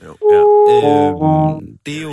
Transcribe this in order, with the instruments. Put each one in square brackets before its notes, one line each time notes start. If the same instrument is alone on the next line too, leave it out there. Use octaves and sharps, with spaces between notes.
[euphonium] G#4
D3
D#3